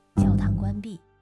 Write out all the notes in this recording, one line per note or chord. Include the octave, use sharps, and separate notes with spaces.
G#1 G2